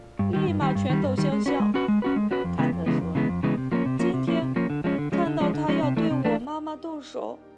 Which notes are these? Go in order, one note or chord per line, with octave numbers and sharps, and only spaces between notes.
G2
D#3 G3
G2
D#3 G3
G2
D#3 G3
G2
D#3 G3
G#3
C#4 F#4 B4
G#3
C#4 F#4 B4
G#3
C#4 F#4 B4
G#3
C#4 F#4 B4
F2
C#3 E3 G#3 B3
F2
C#3 E3 G#3 B3
F2
C#3 E3 G#3 B3
F2
C#3 E3 G#3 B3
C3
F3 A#3 C#4
C3
F3 A#3 C#4
C3
F3 A#3 C#4
C3
F3 A#3 C#4
D3
F3 G#3 C#4
D3
F3 G#3 C#4
D3
F3 G#3 C#4
D3
F3 G#3 C#4
C3
E3 A3 D4
C3
E3 A3 D4